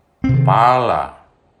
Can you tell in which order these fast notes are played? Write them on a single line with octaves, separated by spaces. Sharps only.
C4 C3 D#3